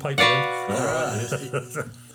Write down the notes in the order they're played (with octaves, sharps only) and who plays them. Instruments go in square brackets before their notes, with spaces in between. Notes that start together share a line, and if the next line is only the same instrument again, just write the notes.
[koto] F#4 B4 D5 F5 F#5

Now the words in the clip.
pipe band. All right. yes.